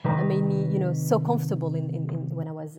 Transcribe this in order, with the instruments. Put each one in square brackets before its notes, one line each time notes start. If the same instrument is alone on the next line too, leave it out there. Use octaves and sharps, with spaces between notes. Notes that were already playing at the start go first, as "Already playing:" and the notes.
[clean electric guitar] C3 D#3 B4 A#5